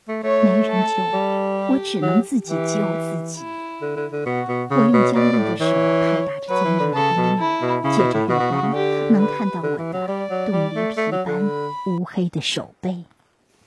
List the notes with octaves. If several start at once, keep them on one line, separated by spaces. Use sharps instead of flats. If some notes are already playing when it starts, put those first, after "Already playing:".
A3
A3 C#5
A4
G3
G4
F#3
E3 G4
E4
D3
D3
D3
B2 F#4
B2
C#3 C#5
B2
B2 D5
B2
A2
E3 C#5
F#3 B4
E3
D3
C#3 A4
B2
E4
B2
C#3 E4
B2
A2
B2 F#4
B2
C#3
C#3
D3 G4
B4
D3
E3
F#3
G3 D5
F#3
G3
A3
A3
F#3
D3
B5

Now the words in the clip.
没人救我。我只能自己救自己。我用僵硬的手拍打着坚硬的冰面，借着月光能看到我的冻梨皮般乌黑的手背。